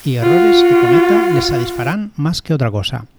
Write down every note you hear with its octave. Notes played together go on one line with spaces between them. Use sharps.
F4 F#4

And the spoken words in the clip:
y errores que cometa les satisfarán más que otra cosa.